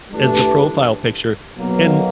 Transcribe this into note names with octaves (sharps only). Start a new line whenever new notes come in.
G2 E3 A3 D4
B1 B2 F#3 A#3